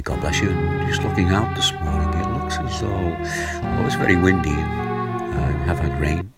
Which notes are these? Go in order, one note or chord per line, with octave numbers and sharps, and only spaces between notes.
F2 C#3 F#3 G#4
G4
D#2 D#3 G3 F#4
F4
A#2 F#3 A#3 G4
G#4
F#4
F4
C3 E3 G#3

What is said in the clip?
God bless you. And just looking out this morning, it looks as though, although it's very windy and uh, we have had rain,